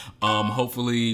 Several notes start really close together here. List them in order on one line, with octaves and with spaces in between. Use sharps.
C6 F#5 C#6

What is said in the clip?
Um, hopefully,